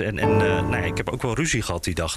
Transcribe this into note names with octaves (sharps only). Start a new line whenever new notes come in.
G1 F2 D3 A4